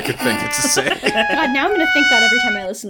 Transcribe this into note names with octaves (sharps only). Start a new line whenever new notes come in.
D4
G#5
F#5